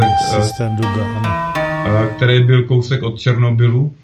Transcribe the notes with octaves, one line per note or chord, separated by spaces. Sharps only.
G5
A#3
E3
D#3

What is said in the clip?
Ten e, systém Duga, ano. který byl kousek od Černobylu.